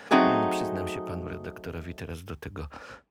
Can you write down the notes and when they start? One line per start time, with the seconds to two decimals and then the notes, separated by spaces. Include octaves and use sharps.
0.11 F#3 A3 C4 D#4 F#4 G#4